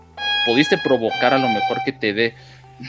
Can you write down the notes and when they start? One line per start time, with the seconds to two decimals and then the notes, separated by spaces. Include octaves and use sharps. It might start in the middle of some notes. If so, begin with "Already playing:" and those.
0.19 G#5
1.08 G5